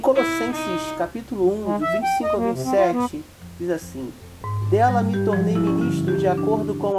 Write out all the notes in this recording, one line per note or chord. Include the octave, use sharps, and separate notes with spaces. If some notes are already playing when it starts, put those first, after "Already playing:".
E4
D#4
G#3
E5
G5
D#5
A#3
C3
C4
F4
B3
G#2
G3
G4
F3
E4
C#4
D3
G4
D4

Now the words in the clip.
Colossenses, capítulo 1, do 25 ao 27, diz assim: Dela me tornei ministro de acordo com